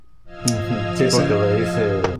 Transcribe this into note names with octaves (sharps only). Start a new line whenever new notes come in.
F3 D#5 F5 E6 F6 G#6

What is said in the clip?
Sí, porque le dice,